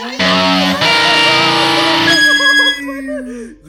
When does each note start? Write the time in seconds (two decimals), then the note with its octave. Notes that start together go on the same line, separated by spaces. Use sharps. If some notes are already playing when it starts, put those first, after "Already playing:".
0.20 F#2
0.82 E3 A#4
2.07 G#6